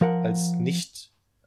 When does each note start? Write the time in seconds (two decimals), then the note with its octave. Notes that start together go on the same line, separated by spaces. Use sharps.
0.01 F3 A#4 F#5